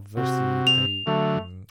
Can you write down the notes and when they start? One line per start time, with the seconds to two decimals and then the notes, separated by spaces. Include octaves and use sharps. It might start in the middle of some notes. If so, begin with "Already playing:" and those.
0.17 C3 F#4
0.67 F7
1.07 D3 F#3 A3